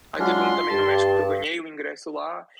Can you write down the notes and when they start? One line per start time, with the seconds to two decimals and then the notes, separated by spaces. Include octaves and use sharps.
0.19 F#3 G#3 C#4 D4 F4 C6
0.70 G2 G4 A5